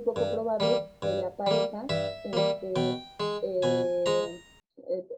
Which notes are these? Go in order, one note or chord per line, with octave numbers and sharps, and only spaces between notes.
G2
G3 A#3
G2
G3 A#3
G2 E5
G3 A#3
B2 G5
G#3
B2 G#5
G#3 A#5